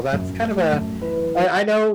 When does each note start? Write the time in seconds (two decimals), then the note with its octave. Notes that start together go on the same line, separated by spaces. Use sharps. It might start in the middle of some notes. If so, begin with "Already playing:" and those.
0.13 F#2
0.42 A3
0.72 F#2
1.01 E3 B4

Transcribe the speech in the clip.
That's kind of a I, I know.